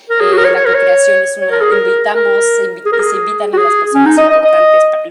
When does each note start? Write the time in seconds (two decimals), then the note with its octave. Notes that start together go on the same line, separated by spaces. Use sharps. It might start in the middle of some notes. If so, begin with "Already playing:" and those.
0.10 A#4
0.21 G#4
0.32 F#4
0.38 A#4
0.44 C#5
0.56 C#5
0.65 A#4
0.74 C#5
1.41 C#5
1.51 A#4
1.61 G#4
1.72 A#4
2.13 A#4
2.86 G#4
2.92 A#4
3.00 G#4
3.53 F#4
3.57 G#4
3.94 C#4
4.06 D#4
4.18 D#5
4.29 D#5
4.44 D#5